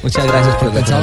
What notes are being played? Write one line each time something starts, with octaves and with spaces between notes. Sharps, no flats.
C5 F5 G#5
B2 F4 G#4